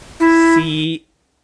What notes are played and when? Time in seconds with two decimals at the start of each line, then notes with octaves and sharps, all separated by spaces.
0.20 E4